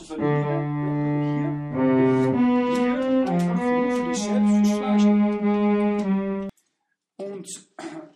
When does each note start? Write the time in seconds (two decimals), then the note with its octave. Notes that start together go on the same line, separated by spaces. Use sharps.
0.19 D3
0.50 D3
1.74 C3
2.34 B3
2.97 C4
3.28 F3
3.58 B3
4.20 G#3
5.43 G#3
6.05 G3